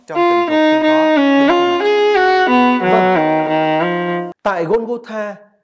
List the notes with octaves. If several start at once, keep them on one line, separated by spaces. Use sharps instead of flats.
F4
D#4
D#4
C#4
F4
G#4
F#4
B3
F#3
D#3
D#3
F3